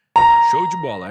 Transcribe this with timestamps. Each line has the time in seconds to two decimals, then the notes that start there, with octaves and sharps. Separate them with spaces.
0.16 A#5